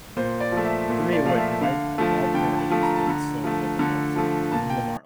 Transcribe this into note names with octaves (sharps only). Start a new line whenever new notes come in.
A#2 C5
D5
F3 A3
E5
A#2
D5
F3 A3 F5
E5
D3 F5
F3 A3
D3 G5
A5
F3 A3
A#5
A5
D3 A#5
F3 A3
D3
F3 A3
A#2 A5
G5